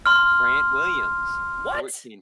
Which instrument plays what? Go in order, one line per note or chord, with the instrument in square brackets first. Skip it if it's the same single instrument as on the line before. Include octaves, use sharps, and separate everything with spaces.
[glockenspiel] C6 F6